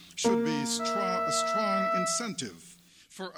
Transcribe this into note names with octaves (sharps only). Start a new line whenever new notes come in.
A#3
E5